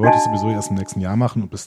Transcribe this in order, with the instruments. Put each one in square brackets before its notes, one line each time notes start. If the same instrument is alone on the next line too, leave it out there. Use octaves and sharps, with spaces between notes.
[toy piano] D4 F#4 D#5 G#5 A5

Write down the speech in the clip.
wollten es sowieso erst im nächsten Jahr machen und bis